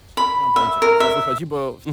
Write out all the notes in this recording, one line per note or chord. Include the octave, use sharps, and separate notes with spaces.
B5
E5
A#4
E5